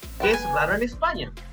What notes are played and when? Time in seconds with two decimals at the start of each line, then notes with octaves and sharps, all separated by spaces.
0.20 B4 G5 A5
0.33 G#5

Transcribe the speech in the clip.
que es raro en España,